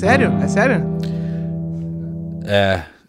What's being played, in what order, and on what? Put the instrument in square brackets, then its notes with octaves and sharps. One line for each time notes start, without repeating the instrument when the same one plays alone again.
[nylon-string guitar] E2 G2 E3 G3 A#3 F5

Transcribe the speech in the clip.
Sério? então- É sério? É.